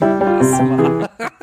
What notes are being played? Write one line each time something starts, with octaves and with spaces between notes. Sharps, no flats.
G3 E4
G3
F4
C3
G4
C3
E3 G#4